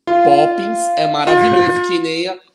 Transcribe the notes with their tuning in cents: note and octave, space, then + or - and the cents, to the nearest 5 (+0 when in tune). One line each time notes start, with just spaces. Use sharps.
F4 -15
F4 +30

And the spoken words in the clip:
Poppins é maravilhoso, que nem a,